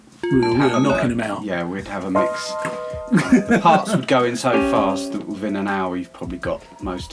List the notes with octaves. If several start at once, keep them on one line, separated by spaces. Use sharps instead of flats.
F4
A5
G#5
D#6
C#5
B4 D#5 A5 C6 F6
C#4 G4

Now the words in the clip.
we were, we have were a knocking mi- them out. Yeah, we'd have a mix. the parts would go in so fast that within an hour you've probably got most